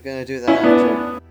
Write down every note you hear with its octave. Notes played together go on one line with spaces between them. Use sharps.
C#4 E4
B3 D4